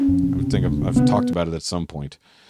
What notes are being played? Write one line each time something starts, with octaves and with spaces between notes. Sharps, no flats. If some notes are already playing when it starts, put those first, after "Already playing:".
Already playing: C#4
F2
C3
C3
D2
D2
C3
D3 B3